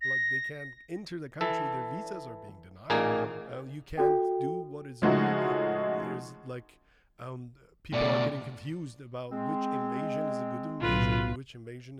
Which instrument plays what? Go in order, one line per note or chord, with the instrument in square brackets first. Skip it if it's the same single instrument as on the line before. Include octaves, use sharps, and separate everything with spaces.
[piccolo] A#6
[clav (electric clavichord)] E3 A4
A1 A#2 A#3 D#4 G#4
[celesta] F#4 A4 G5
[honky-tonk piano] C#3 F3 G#3 A3 D#4 F#4
[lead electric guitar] B2 A3 [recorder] D5
[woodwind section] G#3 C4
[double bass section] B1 A2 [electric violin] F4 B4